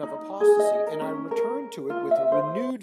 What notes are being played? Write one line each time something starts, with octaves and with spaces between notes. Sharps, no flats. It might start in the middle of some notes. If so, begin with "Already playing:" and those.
D#4
G#4
D#5
A#4
C#4
A#4
F4
E5
C5